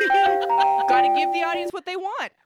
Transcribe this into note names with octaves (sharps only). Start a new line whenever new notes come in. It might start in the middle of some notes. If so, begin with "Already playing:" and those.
Already playing: F4 C5 G6 A#6
G5
G4 C5 F5
A#5
G5
F4 D5 G5
F4 D5